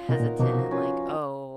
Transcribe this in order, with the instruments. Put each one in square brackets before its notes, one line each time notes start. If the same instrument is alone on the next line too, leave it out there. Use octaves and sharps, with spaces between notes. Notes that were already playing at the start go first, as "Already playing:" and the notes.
Already playing: [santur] C#4 F4
[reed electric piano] B2 [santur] B3 D#4 A#4 D#5
[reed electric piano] A#2
[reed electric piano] B2 [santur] F3 A#3 D#4 F#4
[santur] C#4 F4 B4